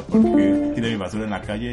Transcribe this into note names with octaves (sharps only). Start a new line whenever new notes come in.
A3
F4
D4